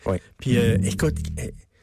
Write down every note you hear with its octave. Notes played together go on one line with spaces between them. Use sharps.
A2 D3 F#3 G#3
G2 F#3 A3
D#1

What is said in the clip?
Oui. Puis, euh, écoute, euh,